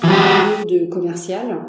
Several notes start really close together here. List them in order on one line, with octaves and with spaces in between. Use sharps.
E3 G3 G4 G#3 F#4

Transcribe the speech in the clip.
du boulot de commercial,